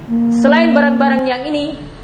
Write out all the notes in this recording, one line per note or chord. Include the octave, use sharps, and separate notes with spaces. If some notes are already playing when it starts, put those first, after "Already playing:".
A#3